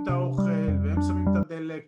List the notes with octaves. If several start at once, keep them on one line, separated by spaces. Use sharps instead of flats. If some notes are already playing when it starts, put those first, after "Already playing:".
Already playing: D4
C3
G3
F2
D4
G3